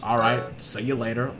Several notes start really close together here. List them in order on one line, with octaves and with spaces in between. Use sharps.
C#5 F#5 A4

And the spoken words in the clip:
All right, see you later.